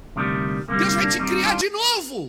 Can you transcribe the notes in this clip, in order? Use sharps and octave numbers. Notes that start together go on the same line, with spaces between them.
D2 C3 D#3 G3
D2 C3 D#3 G3 A#3
A#3
A#3 D4
D#2 D#3 G3 C4 D#4
D#4
D4 F4